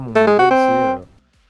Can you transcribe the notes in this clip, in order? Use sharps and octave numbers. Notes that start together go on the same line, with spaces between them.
A3
G#3
F#4
C4